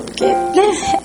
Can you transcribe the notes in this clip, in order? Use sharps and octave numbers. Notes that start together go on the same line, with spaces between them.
F4 C5 G5
G5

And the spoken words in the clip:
porque né,